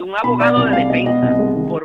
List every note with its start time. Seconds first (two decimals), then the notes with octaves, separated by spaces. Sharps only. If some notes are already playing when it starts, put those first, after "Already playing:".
0.24 B2 B5
0.40 B3 D5
0.57 C2 D5
0.73 G#3 F5
0.90 B2 D#5
1.06 B3 D#5
1.22 C2
1.39 G#3
1.55 D#3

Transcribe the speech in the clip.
un abogado de defensa, por